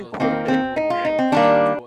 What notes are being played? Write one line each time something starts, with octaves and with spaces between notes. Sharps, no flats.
D#3 A#3 C4
C4
D#4
F4
D#4
C4
D#3 G3 A#3 D4